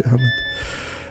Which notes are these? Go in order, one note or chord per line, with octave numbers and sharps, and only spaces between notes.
A6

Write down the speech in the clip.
Jā, bet,